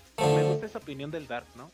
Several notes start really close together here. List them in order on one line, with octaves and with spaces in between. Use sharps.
A3 F3 D3